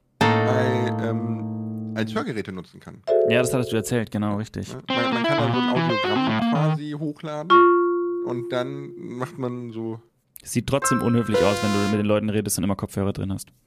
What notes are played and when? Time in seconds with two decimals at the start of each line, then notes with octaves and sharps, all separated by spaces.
0.21 A2 A#3 D#4 A4 A5
3.08 F#4 G#4 A4 C5 D5 E5
4.90 C4
5.12 A#3
5.24 E4
5.38 A#2
5.53 B3
5.76 E3
5.90 C5
6.04 F#4
6.16 C4
6.27 A2
6.41 A#3
6.55 D#3
7.50 F4 C#6
10.82 C5 E6
11.34 F4 B4